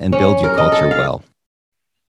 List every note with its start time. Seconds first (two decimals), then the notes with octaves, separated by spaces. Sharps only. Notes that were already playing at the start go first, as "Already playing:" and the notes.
0.12 C#4
0.44 A#4
0.58 D#5
0.72 A4
0.91 F5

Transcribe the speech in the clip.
and build your culture well.